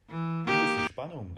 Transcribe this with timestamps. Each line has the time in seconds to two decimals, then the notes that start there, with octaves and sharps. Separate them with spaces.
0.10 E3
0.47 A#3 D#4 G4